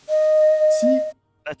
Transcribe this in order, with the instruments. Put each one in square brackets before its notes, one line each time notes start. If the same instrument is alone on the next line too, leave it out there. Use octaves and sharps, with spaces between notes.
[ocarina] D#5